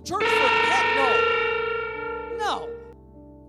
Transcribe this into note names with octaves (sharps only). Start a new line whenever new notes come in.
A4 A#4